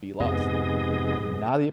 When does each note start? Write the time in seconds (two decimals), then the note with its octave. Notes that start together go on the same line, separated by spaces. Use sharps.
0.20 F2 G#2 C3 B3 G#4 D#5